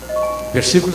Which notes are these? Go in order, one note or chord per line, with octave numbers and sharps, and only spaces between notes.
C5
D#5
C#6
G#5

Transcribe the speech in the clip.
versículo